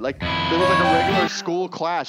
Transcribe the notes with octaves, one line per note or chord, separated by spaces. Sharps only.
F2 E4
C#5
G5
A3 G4 E5